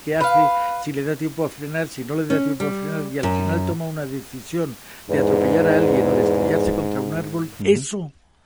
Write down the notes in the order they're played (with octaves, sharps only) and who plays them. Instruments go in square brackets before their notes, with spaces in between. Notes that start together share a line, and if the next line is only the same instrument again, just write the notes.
[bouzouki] B4 F5
[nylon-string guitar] C#4
G3
F#2
[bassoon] E2 [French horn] G#2